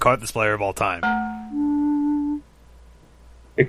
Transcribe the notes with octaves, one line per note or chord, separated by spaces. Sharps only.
A3 A#5
D4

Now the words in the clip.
Karthus player of all time. It